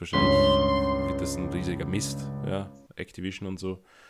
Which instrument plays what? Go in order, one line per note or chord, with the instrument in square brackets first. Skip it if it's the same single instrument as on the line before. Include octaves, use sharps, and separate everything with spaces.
[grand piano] C#2 G2 [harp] C#4 B6 [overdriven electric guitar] C6